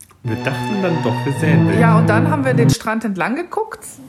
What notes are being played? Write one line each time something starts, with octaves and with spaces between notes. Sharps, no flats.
B2 A5
A#5
A2 E3 A5
C3 D#3